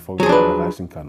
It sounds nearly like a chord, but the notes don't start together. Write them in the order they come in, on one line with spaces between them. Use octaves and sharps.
F#3 G#4 F3 D4 B4